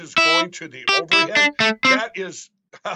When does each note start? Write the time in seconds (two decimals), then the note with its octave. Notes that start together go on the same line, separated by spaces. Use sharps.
0.18 E4
0.89 G4
1.13 E4
1.36 D4
1.60 A3
1.85 C4